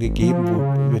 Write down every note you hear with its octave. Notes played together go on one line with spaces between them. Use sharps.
G#1
F3
C#3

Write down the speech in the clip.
gegeben, wo, über